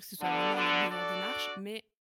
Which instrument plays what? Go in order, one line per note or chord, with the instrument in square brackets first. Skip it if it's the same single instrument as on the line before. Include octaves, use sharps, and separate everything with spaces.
[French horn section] D3 [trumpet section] G3 B3 D4
[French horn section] D3
[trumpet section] D4 F#4 A4 D5